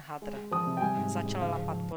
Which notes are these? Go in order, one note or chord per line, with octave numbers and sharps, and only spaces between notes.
G#3
G#3
F3 D#6
C3
G5
G3 G#5
G#2
G#2
G#2
C#3 F5
F3
F3